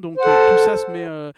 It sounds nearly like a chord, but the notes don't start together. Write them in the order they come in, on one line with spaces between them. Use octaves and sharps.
C5 F#5 A4 A5